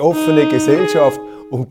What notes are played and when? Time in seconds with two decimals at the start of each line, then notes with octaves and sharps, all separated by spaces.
0.12 D#4
0.77 G#4